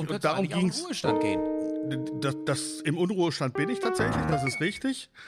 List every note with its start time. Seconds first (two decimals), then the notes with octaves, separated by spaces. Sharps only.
1.04 D#4 A4 A#4 D#5
3.55 G4
3.83 F#4
3.99 A1
4.13 D#2
4.32 F5
4.47 C#7